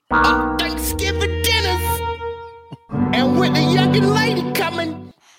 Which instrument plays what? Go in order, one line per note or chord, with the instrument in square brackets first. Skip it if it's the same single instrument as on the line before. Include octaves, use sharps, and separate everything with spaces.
[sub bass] B1 [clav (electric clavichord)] D#3 A#3 B3
[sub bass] E2 [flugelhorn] A#4
[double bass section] G2 D3 F#3 B3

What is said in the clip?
up Thanksgiving dinners. And with the younger lady coming,